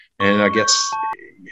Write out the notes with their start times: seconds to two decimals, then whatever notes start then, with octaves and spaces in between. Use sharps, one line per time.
0.20 C#6 G7
0.56 G6
0.92 A5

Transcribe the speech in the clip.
And I guess